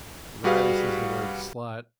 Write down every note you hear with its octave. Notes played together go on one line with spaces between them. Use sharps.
G3 F#4 G#4 B4 F5